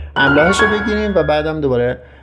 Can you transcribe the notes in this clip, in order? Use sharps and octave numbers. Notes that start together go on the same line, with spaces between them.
F#6
F6
C#7
C#6
G#6